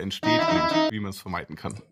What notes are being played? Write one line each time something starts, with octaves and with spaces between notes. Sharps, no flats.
D#4
E4
D#4
E4
D#4